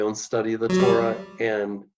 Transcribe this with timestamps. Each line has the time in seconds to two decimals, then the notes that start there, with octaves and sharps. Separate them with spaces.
0.69 F#3
0.80 G3